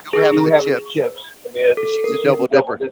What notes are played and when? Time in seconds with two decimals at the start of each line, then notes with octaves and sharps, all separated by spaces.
0.13 G#4
1.77 A4
2.04 A#4